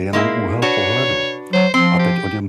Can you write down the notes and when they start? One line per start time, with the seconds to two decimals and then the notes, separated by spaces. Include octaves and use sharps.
0.13 G#3 A#3 E4
0.62 D4 F#4 B4 C#5
1.53 F#3 C5
1.74 F3 C4 C6
1.99 G4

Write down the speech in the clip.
jenom úhel pohledu. A teď o něm